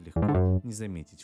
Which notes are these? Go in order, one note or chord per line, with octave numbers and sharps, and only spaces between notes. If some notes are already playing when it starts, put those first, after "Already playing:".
E2
G#2
D3
F#2